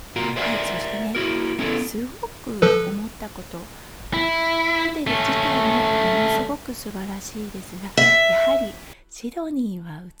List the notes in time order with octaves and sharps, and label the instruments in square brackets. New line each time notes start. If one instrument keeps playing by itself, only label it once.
[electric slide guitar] A#2 F4 F#4 A#4
A#4 C5 D5 E5 F#5 G#5
E4 F#4 A#4
A3 B3 C#4 E4 A4
[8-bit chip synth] F3 A4 B4
[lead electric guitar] E4
A3 C#4
[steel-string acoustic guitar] E5